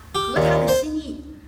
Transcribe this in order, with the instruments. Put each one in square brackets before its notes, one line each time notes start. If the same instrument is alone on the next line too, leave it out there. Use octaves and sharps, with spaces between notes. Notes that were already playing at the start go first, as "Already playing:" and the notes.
[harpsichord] G4
[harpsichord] D#2 [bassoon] A#2
[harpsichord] C5